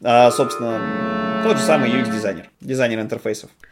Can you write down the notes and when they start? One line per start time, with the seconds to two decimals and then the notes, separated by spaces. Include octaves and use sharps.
0.18 G#2 G3 F4 A4 A#4 D#6
0.69 A2 C#3 F#3 A3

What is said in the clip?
собственно, тот же самый UX-дизайнер, дизайнер интерфейсов?